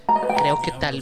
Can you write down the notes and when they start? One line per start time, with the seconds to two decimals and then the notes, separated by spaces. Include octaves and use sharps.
0.09 A#5
0.16 D#5
0.23 B4
0.29 G5
0.36 A#5